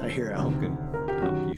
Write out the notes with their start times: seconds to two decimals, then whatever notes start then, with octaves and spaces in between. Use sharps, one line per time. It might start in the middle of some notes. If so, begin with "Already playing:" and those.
Already playing: F#2 D3 A4 C5
0.37 D2 C3 D#3
0.94 A#4
1.08 G4
1.22 F#2 D#3 F#4